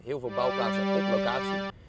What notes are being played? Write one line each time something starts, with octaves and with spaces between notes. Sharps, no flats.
G3 D5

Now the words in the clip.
heel veel bouwplaatsen op locatie.